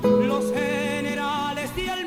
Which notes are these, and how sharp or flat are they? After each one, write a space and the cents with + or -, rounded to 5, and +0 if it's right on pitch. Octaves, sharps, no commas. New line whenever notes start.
G#3 +25 B4 +0